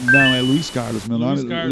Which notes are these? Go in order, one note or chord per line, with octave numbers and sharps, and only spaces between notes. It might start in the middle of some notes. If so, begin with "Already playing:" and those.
G6
E7
A6
F#7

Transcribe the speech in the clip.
Não, é Luiz Carlos, meu Luiz nome é Carlos.